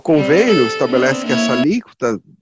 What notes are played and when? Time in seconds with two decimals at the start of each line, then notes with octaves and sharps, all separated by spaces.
0.16 G3 C4
0.48 A4
0.89 B3 C4 D4
1.25 A#3 E4 C#5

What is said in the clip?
convênio estabelece que essa alíquota